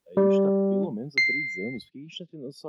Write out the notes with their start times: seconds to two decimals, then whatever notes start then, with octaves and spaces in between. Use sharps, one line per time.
0.17 G3
1.18 C7